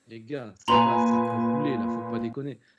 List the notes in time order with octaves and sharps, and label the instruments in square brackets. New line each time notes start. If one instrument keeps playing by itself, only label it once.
[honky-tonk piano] A#2 B4 G#5 [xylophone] A#5 C6 F#7